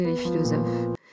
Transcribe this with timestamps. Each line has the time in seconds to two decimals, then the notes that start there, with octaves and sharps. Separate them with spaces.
0.05 B3
0.25 F3
0.45 A#2
0.66 F3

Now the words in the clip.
et les philosophes,